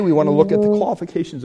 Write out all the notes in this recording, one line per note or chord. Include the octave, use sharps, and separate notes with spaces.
G3
G#3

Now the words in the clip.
we want to look at the qualifications